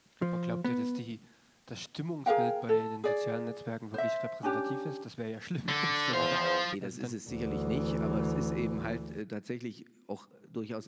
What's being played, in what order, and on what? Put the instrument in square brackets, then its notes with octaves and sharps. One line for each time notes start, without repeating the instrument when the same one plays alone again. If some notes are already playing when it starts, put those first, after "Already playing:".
[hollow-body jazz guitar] F3
B3
[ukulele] G#4 A#4 F5 G5
A4
G#4 D5
C5 E5
C#4 D4 G4
[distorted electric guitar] D3
[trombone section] E2 C5 [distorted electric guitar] F3 F5
[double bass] D2 E3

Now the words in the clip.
Aber glaubt ihr, dass die das Stimmungsbild bei den sozialen Netzwerken wirklich repräsentativ ist. Das wäre ja schlimm, wenn es so wäre. Nee, das ist es sicherlich nicht, aber es ist eben halt äh, tatsächlich auch durchaus